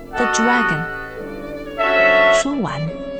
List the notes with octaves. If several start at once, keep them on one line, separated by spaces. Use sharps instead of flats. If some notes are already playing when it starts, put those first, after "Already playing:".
F#4 A4 D#5 F#5
C#4 F#4 A4 E5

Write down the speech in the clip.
the dragon。” 说完。